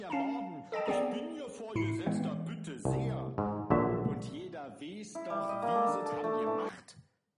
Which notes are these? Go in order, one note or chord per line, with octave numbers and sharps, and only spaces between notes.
C#4 F5 A5 A#5
A4 D#5 G5 A5
B3 C4 G#4 D5 G#5 A#5
A2 E4 C7 C#7
E3 G#3 B3 C4
C2
G#2
A#1 D3 F#3 E5
E4
G3
D#5
A#3
A4
D4
A5
A3
E3